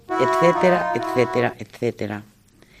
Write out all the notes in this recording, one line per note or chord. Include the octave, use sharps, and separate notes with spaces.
E4 F#4
D#4 F4
F4
E4 F#4